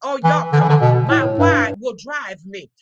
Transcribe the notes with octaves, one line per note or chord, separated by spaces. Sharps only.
E3
D3
E3
D3
B2
A2
G2